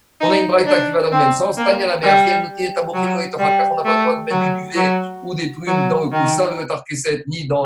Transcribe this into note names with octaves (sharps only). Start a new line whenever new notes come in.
D#4
D4
C4
A#3
G3
F#3
G3
A3
F#3
F#3
F#3
D#3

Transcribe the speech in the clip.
On a une braïta qui va dans le même sens. On n'a pas le droit de mettre du duvet ou des plumes dans le coussin, le tarkeset, ni dans